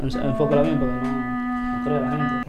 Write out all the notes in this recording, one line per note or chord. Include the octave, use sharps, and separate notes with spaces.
B3
A3
A3
B3
B3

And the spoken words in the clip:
en- Enfócala bien para que no, no crea la gente.